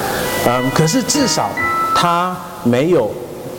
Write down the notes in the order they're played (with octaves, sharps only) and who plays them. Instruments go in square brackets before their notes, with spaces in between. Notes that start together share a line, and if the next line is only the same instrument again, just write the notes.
[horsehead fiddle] B4
[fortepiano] D#3 [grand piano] F7
[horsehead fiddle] F4 [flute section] E6 [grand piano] B6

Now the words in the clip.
嗯，可是至少他没有，